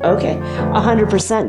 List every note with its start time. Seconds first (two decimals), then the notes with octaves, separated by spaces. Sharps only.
0.01 C#5
0.07 F2 D3 F3 A3 D5
0.41 C5
0.58 F2 D3 F3 A3 B4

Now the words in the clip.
okay, 100%,